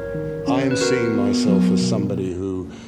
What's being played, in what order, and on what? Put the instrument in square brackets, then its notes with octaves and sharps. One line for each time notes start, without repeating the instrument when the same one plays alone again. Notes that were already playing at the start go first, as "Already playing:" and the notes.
Already playing: [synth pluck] A#1 [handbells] A#4 C#5
[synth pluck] D#3
C#4
[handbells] B4
[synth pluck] B3 [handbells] F#4 A#4
[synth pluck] B3
F#3
B2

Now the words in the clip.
I am seeing myself as somebody who